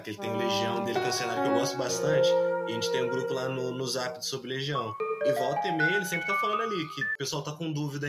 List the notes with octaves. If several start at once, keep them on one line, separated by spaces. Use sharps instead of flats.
G3
F#4
C#4
F3 A#4
C#6
A4
D5
F5
G#5
F#6
C#7
D6
D#6
A6